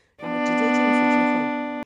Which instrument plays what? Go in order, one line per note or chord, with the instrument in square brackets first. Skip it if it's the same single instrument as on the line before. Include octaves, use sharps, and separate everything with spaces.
[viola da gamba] B3 D4